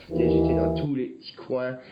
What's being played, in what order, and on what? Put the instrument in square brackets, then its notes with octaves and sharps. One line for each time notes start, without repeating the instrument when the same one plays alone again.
[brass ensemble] D#2 E3